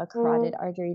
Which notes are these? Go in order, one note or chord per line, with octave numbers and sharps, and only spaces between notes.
A#3